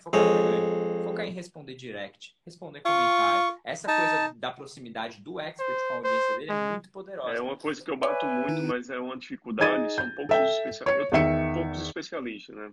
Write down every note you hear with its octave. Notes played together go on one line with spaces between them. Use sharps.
F2 G#3 C#5
F4 C#6
D#4 A5
C5
C5
G#3
B4 C#5 D5 E5 G#5
D#3 D#4 E4
D#4 G#4 G#6 A6 D#7
G6
A4 E5 G5
C#5 C#7
E2 D#3 E5 C#7